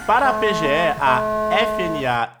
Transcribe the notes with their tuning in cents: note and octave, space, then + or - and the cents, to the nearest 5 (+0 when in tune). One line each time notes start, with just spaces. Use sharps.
A3 -35
A3 -40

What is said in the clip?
Para a PGE, a FNA